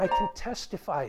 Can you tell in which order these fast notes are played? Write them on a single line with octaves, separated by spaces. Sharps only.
C5 D5 A#5